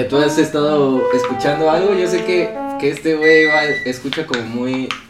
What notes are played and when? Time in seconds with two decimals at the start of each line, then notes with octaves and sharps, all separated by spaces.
0.12 D#4
0.60 G3
0.95 B4
1.29 G4
1.72 A3
2.55 C#4
3.21 B6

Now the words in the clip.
Eh, ¿Tú has estado escuchando algo? Yo sé que, que este güey va- escucha como muy